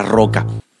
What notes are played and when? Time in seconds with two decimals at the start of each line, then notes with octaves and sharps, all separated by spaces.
0.16 A1